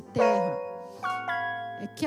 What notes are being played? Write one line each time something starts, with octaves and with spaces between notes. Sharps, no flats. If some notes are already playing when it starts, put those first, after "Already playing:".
B4 C#5 F5 A#5 D#7
F#5 C#6 F6
F5 B5 G#6